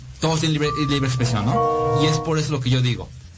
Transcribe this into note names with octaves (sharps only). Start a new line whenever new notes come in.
D6
E2 A#3
B3 D#4 A#4 F5 C#6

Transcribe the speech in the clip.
todos tienen libre, libre expresión, ¿no? Y es por eso lo que yo digo.